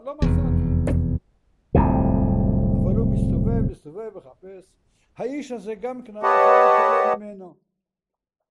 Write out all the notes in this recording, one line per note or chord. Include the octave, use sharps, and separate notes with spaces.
F1 E2
D1 C2 F2 C3
G4 B4 C#5 D#5 F#5 A5